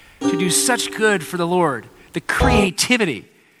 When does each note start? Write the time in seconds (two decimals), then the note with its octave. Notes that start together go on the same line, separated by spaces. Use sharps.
0.21 C#4 D4 G4 A#4 C5
2.40 A#1 D#2 A2 D#3 B3 G#4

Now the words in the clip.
to do such good for the Lord, the creativity.